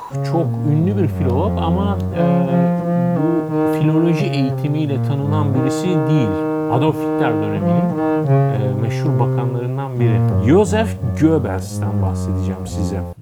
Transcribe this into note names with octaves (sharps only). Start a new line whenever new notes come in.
C#3
A#2
G#2
F#2
F2
F#2
F3
F3
F3
D#3
D#3
D#3
C#3
C3
A#2
G#2
D#3
D#3
D#3
F3
D#3
C#3
C3
A#2
F#2
F#2
F#2
G#2
F#2
F2